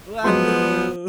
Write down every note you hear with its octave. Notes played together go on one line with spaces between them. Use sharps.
F3 F#3 G#3 B3 C6